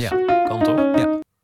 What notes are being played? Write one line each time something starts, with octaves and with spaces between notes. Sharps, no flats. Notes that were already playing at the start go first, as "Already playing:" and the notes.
F#4
F4
F4
D#4
C#4
D#4